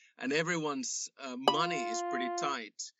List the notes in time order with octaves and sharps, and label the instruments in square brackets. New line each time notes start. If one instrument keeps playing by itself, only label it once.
[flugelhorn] F4 [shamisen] B5